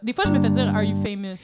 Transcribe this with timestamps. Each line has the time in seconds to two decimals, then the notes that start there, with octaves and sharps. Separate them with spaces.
0.24 G2 D3 G3 A#3 D4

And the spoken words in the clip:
Des fois, je me fais dire, are you famous?